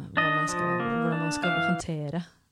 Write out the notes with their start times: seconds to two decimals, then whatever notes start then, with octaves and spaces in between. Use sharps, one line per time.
0.17 D4 D#5
0.49 F3
0.80 A#3
1.12 D4
1.43 E3 F5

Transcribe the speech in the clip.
man skal, hvordan man skal håndtere